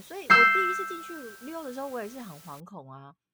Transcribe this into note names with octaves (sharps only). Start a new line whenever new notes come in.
E6 G6 C7